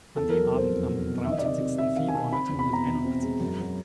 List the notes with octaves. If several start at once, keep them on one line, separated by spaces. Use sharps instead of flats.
E2 A4
A#4
F#3
E2
C5
F1
B2
B2
D#3 E5
D#5
D5
C3 D#5
C3
C3 E5
D#3 F5
G#5
C3 A5
C4 B5
E2
B5
B2 A#5
E2
C4
G#3
F#2
F#3